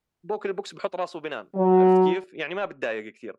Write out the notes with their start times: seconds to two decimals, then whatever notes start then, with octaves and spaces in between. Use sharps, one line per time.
1.56 F#3